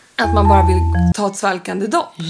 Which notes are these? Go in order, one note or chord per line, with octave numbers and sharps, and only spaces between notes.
E2
A5
F3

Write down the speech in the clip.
att man bara vill ta ett svalkande dopp.